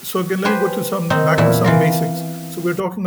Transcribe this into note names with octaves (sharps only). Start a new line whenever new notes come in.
G4 B4 C5 G5 G#5
D#3 C4 D#4
E2 A#2 E4 E5
E3 F4 A#4